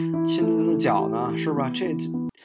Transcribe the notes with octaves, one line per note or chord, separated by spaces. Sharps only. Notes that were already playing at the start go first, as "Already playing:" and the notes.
Already playing: E3
E4
A3
E3
G4
E3
B3
E3
B3